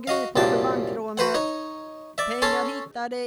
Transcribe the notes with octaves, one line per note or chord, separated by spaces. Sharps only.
F#4 D#5 F5
C2 F#2 A#2 G5 A5
F#4 B4 C5 F#5
D#4 C#5
D5 E5
C#4 A4 C#5 A5 C6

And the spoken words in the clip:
gripna för bankrånet. Pengar hittade